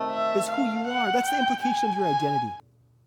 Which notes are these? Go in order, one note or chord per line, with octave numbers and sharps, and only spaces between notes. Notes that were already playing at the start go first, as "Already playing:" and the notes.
Already playing: C3 D#3 A3
E5
F5
F#5
G5
G#5
G#5